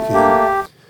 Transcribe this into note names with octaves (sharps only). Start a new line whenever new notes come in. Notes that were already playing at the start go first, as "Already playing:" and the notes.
Already playing: A3
A#3 G4